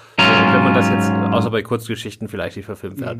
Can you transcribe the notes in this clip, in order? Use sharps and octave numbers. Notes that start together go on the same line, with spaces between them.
G#2 F#3 C#4 F4 A#5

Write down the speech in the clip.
So, und wenn man das jetzt, außer bei Kurzgeschichten vielleicht nicht verfilmt werden.